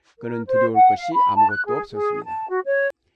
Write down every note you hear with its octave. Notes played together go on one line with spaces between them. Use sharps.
A#4
C5
F#5
F5
B5
A5
F#6
G#4
G#4
A5
F#4
C#5